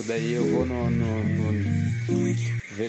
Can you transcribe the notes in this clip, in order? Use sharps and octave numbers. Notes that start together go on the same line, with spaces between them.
D#3
G3 C4 E4 G#4
E2
C3 F3
G2
D3 F#3 A3
G2
D3 F3 A#3
A#2
F#3 A#3 C#4 F4
A#2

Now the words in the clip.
daí eu vou no, no, no ver